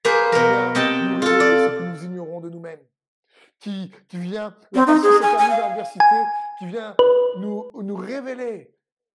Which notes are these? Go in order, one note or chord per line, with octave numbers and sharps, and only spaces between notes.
A#3 G#4 B4 C5
B2 A#4
C3 D#5 G5 A5
F4 A4
D5
C4
D#4
G#4
G#5
G#5
F5
G#5
B4